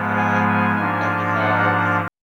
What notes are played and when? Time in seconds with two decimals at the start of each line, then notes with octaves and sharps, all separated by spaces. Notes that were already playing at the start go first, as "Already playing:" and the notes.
Already playing: G#2 F3 G#3 B3
0.17 G#5
0.48 G#5
0.78 G#2 F3 A#3 D4
1.39 F#5